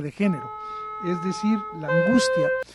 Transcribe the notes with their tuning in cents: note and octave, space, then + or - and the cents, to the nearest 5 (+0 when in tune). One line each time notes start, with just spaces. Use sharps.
A4 -45
C5 -10